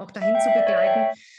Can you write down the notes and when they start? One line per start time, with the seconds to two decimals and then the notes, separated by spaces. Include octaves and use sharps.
0.22 E5
0.35 G5
0.48 E5
0.57 D5
0.67 C#5
0.77 E5
0.87 G5